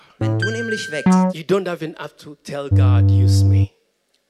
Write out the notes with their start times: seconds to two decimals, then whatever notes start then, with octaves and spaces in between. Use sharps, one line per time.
0.21 A2
0.42 G6
1.06 F#3
2.71 G2